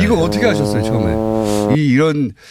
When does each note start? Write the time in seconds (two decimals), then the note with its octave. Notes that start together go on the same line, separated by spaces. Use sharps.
0.17 G#2
0.80 A2
1.44 G#2